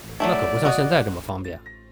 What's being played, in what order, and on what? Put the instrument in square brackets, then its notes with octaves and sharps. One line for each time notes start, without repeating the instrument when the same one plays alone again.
[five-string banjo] F#3 A3 E4 [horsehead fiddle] D5
[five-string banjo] F#4 D#5